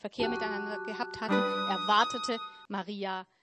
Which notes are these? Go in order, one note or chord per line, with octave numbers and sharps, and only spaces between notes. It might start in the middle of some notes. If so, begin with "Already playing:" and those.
F#4 G4 A5 F#6
G3 D4 B4 D#6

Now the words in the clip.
Verkehr miteinander gehabt hatten, erwartete Maria